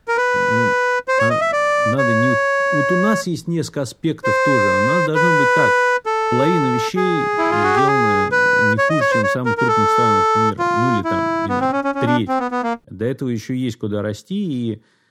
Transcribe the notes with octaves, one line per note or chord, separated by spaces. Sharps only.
A#4
B4
C5
C#5
D#5
E5
D5
C#5
C5
B4
A4
G#4
E4
F4
F#4
G4
G#4
B4
C#5
D#5
C#5
C5
C#5
A#4
A#4
A4
F4
E4
B3
C4
C#4
C#4
C#4
D4
C4
B3
B3
A#3